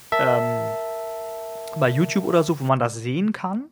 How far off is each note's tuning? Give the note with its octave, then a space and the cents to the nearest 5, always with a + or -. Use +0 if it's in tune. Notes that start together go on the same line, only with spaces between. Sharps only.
A#4 -10 E5 +0 A5 +0